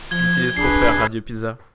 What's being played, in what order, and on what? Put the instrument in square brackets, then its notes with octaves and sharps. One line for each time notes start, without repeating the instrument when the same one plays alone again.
[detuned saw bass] F3 [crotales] G#6 G7
[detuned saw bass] C2 [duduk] D4 [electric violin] G#4 B4 [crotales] C7